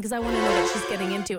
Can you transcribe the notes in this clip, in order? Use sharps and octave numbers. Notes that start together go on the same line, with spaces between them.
F4 F#4 A4 C5 C#5 B5
D6 G6 G#6
F4 F#5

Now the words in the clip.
because I want to know what she's getting into.